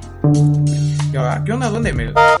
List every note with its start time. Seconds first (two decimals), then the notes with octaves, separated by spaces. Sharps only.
0.24 D3
2.16 A#4 D#5 F5